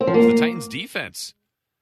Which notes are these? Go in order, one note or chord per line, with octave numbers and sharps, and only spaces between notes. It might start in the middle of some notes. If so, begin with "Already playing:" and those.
C4
F3
A#3